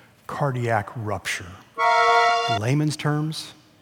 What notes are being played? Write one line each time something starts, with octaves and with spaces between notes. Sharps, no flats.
A#4 E5 F5 C#6